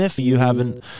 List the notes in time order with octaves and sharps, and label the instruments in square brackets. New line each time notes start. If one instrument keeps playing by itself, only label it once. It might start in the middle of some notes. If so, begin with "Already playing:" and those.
[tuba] B2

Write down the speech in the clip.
if you haven't